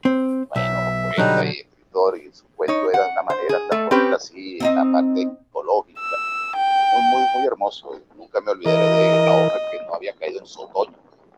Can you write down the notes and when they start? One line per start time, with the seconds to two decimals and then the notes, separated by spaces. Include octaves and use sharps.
0.05 C4
0.56 B1 E5
1.18 B2 D3 F#3 G3 D#4 B4
2.68 D#4 C#5
2.94 F#5
3.30 C5
3.49 G#4
3.72 A3 A4
3.91 C4 C#4 G4 B4
4.60 C4 D#4 D#5
6.00 E6
6.56 G5
8.66 E3 A#4 D#5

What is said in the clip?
bueno, poeta y y su cuento era de una manera tan bonita así, la parte ecológica, muy, muy, muy hermoso. Nunca me olvidaré de la hoja que no había caído en su otoño,